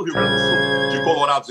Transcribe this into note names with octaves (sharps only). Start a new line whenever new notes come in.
A#1 C#3 G3 C5 G#6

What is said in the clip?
o Rio Grande do Sul, de colorados